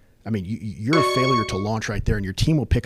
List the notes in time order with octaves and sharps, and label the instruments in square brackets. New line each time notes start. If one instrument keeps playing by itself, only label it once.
[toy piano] F#4 D5 D#5 [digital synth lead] C#6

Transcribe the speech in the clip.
I mean, you, are a failure to launch right there, and your team will pick